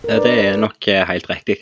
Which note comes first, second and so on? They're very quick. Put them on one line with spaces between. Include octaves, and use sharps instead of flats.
A#4 D5 D4 B4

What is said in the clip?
Det er nok eh, helt riktig.